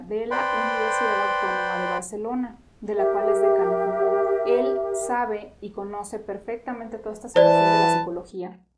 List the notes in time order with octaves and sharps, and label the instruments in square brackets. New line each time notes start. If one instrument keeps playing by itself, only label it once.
[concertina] B4 C5 D5 G5 B5 C6
[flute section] G4 A#4 E5
[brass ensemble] E3 B4 A5 [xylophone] C5 D5